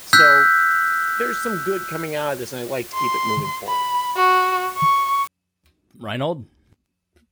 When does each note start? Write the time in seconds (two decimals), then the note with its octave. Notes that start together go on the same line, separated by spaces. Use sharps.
0.13 E6 F#6 G6 B6
2.93 C6
3.67 B5
4.16 F#4
4.77 C#6